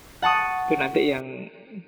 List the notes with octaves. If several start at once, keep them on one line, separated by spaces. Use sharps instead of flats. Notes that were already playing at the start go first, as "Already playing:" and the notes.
F#5 A5 C#6 D#6